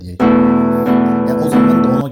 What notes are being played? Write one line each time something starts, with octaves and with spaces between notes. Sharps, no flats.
E2 B2 A3 E4
E2 B2 A3 E4
E2 B2 A3 E4